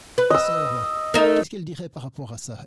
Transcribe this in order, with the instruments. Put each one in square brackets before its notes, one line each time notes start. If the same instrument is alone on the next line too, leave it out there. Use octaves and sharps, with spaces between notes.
[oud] B4
[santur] D#5 E6
[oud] A3 D#4 A#4